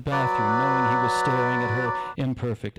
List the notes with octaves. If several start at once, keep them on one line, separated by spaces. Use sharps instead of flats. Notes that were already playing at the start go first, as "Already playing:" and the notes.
F#3 B4 D5